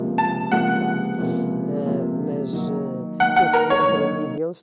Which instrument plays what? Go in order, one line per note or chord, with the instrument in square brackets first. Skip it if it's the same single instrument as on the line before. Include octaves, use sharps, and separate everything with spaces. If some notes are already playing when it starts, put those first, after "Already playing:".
Already playing: [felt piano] C#2 C3 F3 A#3
[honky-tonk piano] A5
[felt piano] C#2 C3 F3 A#3 [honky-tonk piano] F#5
[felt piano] C#2 C3 F3 A#3
C#2 C3 F3 A#3
D#3 F#3 A#3 D#4
[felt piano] D#3 F#3 A#3 D#4 [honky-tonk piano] F#5
[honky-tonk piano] F#5
A#4
C#5
[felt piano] D#3 F#3 A#3 D#4